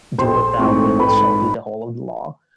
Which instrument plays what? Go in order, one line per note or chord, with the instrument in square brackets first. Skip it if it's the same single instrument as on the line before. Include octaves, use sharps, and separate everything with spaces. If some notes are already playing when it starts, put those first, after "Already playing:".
[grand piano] A#1 [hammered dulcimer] C5
[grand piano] G#2 E3 A3 C4 [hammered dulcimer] C#5
[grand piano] G#2 [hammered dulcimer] B4